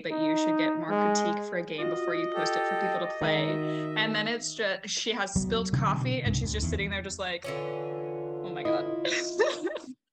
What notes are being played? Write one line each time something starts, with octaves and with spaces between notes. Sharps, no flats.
D#4
G#3
F4 F#4 D#5
G4 A4
D#3 G#3 D#4 E5 D#7
F#4
D2 F#3 B3
B2 D3 F#3
C2 G#2
D2
E2 D#3
D3 E3 C#4 F4
E4 D#5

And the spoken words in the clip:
but you should get more critique for a game before you post it for people to play. And then it's just she has spilt coffee and she's just sitting there just like, oh my God.